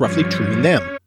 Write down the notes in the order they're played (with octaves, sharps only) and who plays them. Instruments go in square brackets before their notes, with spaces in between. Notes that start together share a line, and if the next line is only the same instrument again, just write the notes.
[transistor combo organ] G2 F3 C#4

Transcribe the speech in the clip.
roughly true in them.